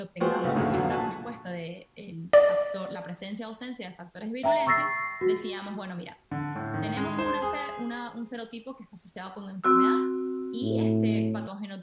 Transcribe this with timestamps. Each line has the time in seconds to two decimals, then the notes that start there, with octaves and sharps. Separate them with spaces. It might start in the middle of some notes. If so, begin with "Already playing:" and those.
0.20 G#3 B3 F4 F#4 C5 G5
0.44 B1 A2 C#3 A3
0.56 B1 E2 G#2 D3 G#3
0.72 F2 B2 D3 F#3
0.89 A#2 F#4 G#5 A5
2.33 D5
4.43 E5 G5 A#5
4.67 C#6 E6 A6 A#6 C7
5.21 F#4
6.31 D3
6.55 A2
6.74 D#3
6.97 G#3
7.18 C5
7.42 G#4
9.64 C4 F#4 E6
10.62 A2